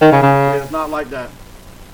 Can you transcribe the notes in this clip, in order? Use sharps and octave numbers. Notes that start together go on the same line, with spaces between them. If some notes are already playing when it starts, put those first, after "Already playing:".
D#3
C#3
C#3